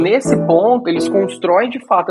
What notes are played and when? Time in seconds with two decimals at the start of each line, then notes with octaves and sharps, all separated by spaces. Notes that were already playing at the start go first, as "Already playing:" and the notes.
0.25 E3 A3 D4 G4 D5
0.95 B2 B3 E4 B4